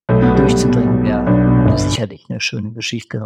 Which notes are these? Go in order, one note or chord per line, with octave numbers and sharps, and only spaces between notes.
B1 A3
B3
B2
G3
B1 B3
B2
B1
B2
B1 D4
B2
G1